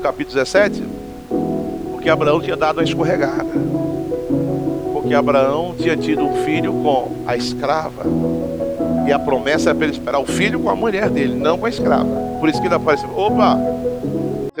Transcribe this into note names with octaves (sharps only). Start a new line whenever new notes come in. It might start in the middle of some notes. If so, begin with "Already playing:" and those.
Already playing: F#4
F#2 E3 G#3 B3
F#2 E3 G#3 B3 F#4
E4
F#4
F#4
F#2 C#3 E3 C#4 F#4
G#4
F#2 C#3 E3 C#4 E4
F#4
E4
E4
F#2 C#3 E3 C#4 F#4
E4
F#4
B4
F#2 C#3 E3 C#4
F#4
E4
F#4
B2 B3 G#4
B4
B2 B3 E4
G#4
F#4
F#4
B2 B3 E4
F#4
F#4
E4
B2 B3 F#4
E2 E3 C#4 F#4
B4
C#5
C#5
E2 E3 C#4 E5
F#5
E5
G#4
E2 E3 C#4 E4
E2 E3 C#4 F#4
E4
F#4
E2 B2 G#3 B3 B4
C#5
G#4
E2 B2 G#3 B3 B4
E5
F#5
F#5
E2 B2 G#3 B3 G#5
G#5
E2 B2 G#3 B3 F#5
E5
B4
B4
F#2 C#3 G#3 G#4
E4
F#4
G#4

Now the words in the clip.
capítulo 17? Porque Abraão tinha dado uma escorregada. Porque Abraão tinha tido um filho com a escrava. E a promessa é para ele esperar o filho com a mulher dele, não com a escrava. Por isso que ele apareceu. Opa, você